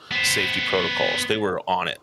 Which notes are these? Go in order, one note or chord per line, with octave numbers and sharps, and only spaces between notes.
B3 C5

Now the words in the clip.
safety protocols. They were on it.